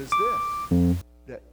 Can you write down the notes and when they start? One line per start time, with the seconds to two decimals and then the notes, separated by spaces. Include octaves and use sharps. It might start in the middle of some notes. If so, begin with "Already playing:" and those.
0.12 D6
0.71 F2